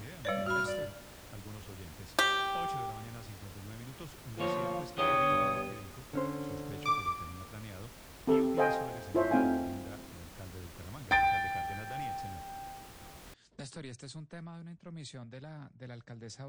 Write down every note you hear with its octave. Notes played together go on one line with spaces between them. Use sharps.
G3 B4 C#5 D5
F#4 B5 F6
D5
G4
D2 F3 A#3 C#5 F5
E2 D3 B3 G4 C#5 D#6
G2
D3 C#4 C5
D6
C4 G4 A4
A4 C5 D#5 F5 G5 G#5
E4 F4 C5 C#5 E5
A3 C4 D#4 F5 G5 G#5
G5 A6 D7